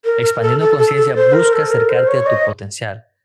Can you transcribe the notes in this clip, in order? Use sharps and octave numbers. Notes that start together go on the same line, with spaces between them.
A#4
A#4
A4
A4
A4
A4
C5
A#4
A4
A#4
C5
C#5
D#5